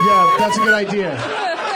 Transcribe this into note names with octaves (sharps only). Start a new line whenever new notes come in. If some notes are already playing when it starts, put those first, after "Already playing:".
Already playing: C#6
A#5
B5
C#6
F#6